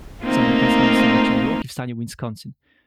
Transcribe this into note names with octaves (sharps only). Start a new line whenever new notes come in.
A3 A#3 C4 D#4 F4